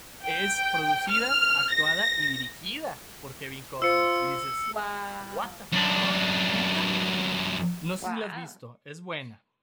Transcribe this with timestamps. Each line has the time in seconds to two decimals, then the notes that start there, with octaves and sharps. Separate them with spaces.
0.25 G5
1.10 F6
1.72 A#6
3.82 F4 C5 E6 C#7
5.73 F#2 D4